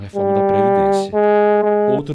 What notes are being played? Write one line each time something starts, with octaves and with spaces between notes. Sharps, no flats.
G3
G#3
G#3